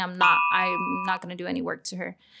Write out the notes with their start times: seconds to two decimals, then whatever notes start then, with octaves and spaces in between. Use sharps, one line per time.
0.21 B5 D6 D#7 E7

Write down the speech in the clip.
I'm not. I'm not gonna do any work to her.